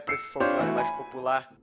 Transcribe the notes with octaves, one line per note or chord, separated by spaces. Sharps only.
E6 C7 C#7
C4 D4 F4 G4 C5 C#5
E3 A3 F#4
G#5 B5